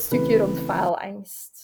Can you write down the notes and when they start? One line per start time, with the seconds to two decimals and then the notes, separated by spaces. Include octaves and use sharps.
0.11 C#3 E3 A3 C4 B4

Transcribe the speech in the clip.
stukje rond faalangst.